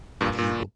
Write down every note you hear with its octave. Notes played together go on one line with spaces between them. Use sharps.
G2 A#2
A#2